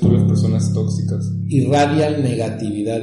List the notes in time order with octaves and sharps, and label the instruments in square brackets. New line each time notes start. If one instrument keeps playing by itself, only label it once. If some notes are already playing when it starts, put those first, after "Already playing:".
[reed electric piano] G#2 C#3 F3